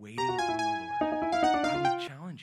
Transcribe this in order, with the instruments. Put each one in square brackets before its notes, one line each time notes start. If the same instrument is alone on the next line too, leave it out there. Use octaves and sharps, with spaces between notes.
[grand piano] G4 [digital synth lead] A#5
[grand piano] F#4
[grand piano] F4 [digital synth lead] G#5
[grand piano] E4
[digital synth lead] G#5
[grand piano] D#4
D#4
E4
[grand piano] E4 [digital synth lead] F5
[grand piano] D#4 [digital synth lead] F#5
[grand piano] D4
[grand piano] D#4 [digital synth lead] F5
[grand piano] F4
[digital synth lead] G5